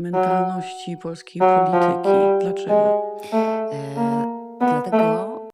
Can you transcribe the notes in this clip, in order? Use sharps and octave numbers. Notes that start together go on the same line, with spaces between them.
F#3
F#3
F3
G3
G#3
A3
A#3
B3
A3